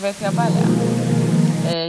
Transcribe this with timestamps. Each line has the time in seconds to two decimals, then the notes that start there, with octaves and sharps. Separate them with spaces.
0.15 B2 D#3 F3 G#3 A#3